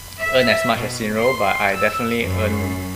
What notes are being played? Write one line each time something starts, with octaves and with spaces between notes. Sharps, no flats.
E5
B2
C6
E6
F#2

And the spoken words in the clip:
earn as much as Sinro, but I definitely earn